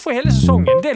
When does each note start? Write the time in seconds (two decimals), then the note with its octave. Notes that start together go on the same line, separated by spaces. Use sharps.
0.25 C2
0.43 F2
0.68 C5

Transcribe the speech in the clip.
for hele sesongen. Det